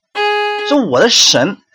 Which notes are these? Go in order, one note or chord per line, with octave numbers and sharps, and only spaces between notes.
G#4